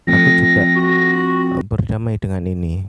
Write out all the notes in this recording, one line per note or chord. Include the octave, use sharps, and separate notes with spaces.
F3 A3 C4 A#6
F#4